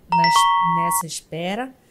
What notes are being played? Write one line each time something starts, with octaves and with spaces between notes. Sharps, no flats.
A#5
B6
C#6